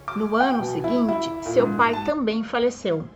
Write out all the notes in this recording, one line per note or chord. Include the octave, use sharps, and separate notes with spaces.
D6
G5
B2
E4
E4
A#2
G#2
A5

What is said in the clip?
No ano seguinte, seu pai também faleceu.